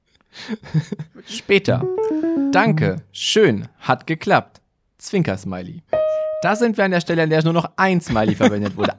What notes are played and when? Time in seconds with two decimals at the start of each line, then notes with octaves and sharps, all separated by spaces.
1.68 B2
1.82 F#4
1.98 A4
2.11 D#4
2.23 E4
2.37 C#4
2.66 D#3
5.93 D#5